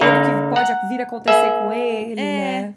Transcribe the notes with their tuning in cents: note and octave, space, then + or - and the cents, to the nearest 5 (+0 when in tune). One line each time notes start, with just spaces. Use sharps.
D3 -45 A#3 -15 D#4 +0
F#5 +0 A#5 +0
A#3 +35 G#4 +35 E5 -10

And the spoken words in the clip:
Ou do que pode vir a acontecer com ele, É, né?